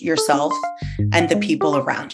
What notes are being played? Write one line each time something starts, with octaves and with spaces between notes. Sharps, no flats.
A4
D4
C6
F5
G1
G#2
F#5
G#3
G4
C6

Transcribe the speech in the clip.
yourself and the people around